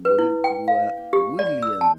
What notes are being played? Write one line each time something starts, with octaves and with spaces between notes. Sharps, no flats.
B4
E4
G5
F5
G4
D5
E6
A5